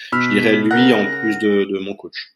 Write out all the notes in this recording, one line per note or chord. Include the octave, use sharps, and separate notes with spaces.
B2 B5 E6 F6 B6
C#3 A#4 F#5 F#6 A#6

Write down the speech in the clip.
je dirais lui en plus de, de mon coach.